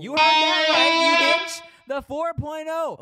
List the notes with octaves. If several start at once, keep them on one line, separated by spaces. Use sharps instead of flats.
D#4
E4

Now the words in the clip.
You heard that right, you bitch. The 4.0.